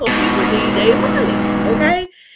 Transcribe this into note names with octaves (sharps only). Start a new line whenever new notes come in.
G#2 B2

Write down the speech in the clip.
So people need their money. Okay.